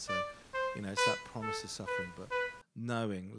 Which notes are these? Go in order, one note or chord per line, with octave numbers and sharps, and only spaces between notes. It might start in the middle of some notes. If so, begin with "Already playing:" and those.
D5
C5
B4
A4
B4
B4